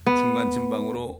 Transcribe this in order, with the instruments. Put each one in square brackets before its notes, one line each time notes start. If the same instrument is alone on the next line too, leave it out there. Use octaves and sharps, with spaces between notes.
[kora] B3